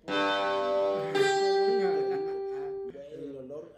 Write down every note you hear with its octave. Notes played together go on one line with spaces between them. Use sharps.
G2
G4